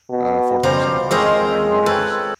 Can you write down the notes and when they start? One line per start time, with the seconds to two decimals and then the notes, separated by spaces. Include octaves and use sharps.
0.10 B2
0.63 C#3 F3 G3 C5 A#5
1.11 G#3 C4 C#4 G#4 A#4 C5 D#5
1.86 A4 B4 C#5 G5